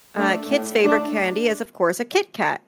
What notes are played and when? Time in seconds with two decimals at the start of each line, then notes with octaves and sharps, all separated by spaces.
0.17 A3 D4
0.50 A2
0.83 A3 D4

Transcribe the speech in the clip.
Uh, Kit's favorite candy is, of course, a Kit Kat.